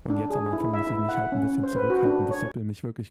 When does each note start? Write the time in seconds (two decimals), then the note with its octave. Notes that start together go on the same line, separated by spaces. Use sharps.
0.10 D4
0.30 G#4
0.53 E4
0.74 E5
0.87 E4
1.09 F#5
1.32 C#4
1.63 C5
1.76 B4
1.90 F#4
2.05 D4
2.31 C#5